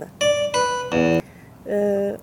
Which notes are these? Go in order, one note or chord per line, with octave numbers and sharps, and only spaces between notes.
D5
B4
E2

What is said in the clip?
det. Eh,